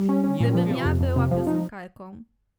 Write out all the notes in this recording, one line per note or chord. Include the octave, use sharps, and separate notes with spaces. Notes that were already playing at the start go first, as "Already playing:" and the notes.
Already playing: G3
C#4
C#4
A#2
F3
C3
F2
F2
C3
F3
D#4